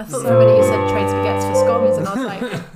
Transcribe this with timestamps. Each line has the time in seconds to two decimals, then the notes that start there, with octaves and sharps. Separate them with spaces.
0.25 A#2 C5
0.56 G2
1.53 C5
1.72 C5